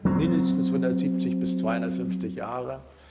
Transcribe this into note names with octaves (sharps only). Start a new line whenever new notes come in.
F#3 C4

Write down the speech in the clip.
mindestens 170 bis 250 Jahre.